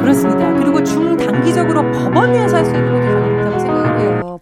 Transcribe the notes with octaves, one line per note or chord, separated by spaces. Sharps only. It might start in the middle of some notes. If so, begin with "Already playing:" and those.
Already playing: F#3 C#4 E4
C#3
F#3
E4
C#4
C#3
G#3
E4
B3
B2
G#3
E4
B3
B2
B2
B3
G#3
E2
B2
B3
G#3
E2
G#3
F#4
D#4
A#2
G#3